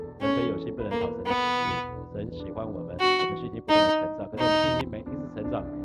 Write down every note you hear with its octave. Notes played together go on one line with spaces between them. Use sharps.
C#4
A#3
B3
F#4
D#4
D#4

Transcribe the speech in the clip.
人非有心不能讨神的喜悦，神喜欢我们，我们信心不断的成长。可是我们信心每一次成长，